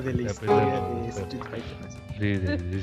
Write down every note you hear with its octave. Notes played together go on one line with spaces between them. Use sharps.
G#3 B3 G#4